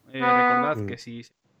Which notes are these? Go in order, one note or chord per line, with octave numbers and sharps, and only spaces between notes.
B3